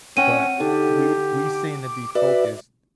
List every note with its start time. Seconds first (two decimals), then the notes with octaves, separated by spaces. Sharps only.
0.17 C4 C#4 F#5 G5 D#7
0.60 D3 D#4 G4 A4
1.46 D6
2.15 F#4 B4 D5 E5